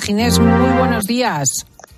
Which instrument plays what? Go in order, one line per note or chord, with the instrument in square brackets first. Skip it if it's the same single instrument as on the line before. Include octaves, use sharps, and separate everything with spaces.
[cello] F2 [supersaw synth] A#3 C4 G4